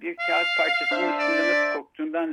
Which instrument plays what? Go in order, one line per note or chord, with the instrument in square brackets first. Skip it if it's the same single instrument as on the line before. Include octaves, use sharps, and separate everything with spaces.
[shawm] F5
[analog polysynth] D4 C5 E5
[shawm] D5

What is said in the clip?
bir kağıt parçasının üstünde nasıl koktuğundan